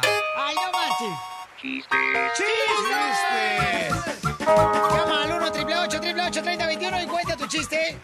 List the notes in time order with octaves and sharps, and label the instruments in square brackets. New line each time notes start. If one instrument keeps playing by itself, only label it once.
[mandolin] D5 D#5
[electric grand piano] A#5 C#6 D#6 G6 G#6 A#6
A#4 F5 A#5
G#4 A4 C6
[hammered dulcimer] G#3 D#4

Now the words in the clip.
¡Ay, no manches! Chistes. ¡Chistes! Llama al 1 888 3021 y cuenta tu chiste.